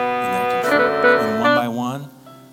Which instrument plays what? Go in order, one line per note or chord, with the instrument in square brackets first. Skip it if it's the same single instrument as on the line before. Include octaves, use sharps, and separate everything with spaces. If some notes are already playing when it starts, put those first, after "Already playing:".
Already playing: [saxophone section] B2 B3
F#2 D3 A3 B3
D4
B3
B3
D4